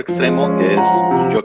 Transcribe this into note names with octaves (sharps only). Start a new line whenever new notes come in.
F3
G#3
C#4
F3
F3 F#5 A#5
F3
C3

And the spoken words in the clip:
extremo que es, yo